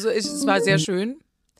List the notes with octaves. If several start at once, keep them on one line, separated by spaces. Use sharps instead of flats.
D4
C#4
A#4
D#3